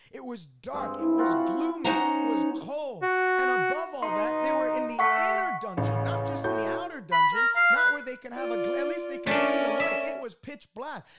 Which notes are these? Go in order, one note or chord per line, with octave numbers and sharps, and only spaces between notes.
G2 G#3 C4
E4
C4 F4 F#4
B3 C#4 D#4 C5 F#5 A#5
F#4
B2 B3 D#4 C6
A3 F#5 C#6 B6
A1 C#3
A2 F#4 G6
B5
A#4
F5
B4
F4 D5
A3 C#4 D4 A#4 C#5 D5
E5